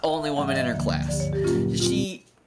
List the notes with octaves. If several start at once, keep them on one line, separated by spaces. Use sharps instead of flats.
E5
F5
G#2 E3 G3 B3 F#5
E5
D#5
D2 D3 F3 A#3
G2 D3 F3 D5
C#5
G4
A#2 F#3 A#3 C#4 F4
B2 G3 C4 F4